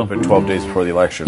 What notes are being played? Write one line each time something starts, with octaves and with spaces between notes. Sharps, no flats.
A#2
F2
F#2
D#3
G2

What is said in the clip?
opened 12 days before the election.